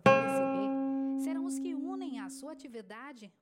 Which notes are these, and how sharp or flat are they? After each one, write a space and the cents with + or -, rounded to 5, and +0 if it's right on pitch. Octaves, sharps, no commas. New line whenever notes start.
C#4 -45